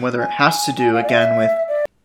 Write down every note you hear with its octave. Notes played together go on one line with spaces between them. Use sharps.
G#5
G#5
F5
D5
E5
D5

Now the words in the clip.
whether it has to do again with